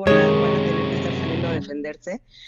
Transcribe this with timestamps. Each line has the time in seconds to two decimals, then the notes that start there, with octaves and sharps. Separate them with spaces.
0.07 F#2 C3 D#3 G#3 C#5